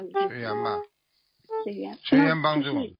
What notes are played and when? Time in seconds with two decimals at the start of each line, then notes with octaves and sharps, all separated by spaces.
0.15 G4
0.49 G#4
1.51 A4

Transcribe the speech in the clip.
随缘吧。随缘，随缘帮助